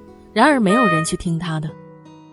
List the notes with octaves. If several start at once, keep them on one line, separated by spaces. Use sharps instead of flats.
D#5